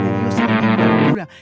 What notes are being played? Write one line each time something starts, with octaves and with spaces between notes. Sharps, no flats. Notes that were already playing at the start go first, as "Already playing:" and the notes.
Already playing: G2 A#2 G3 A#3 D4
A#2
A2
A2
A2 C3 F3 A#3 D#4
D3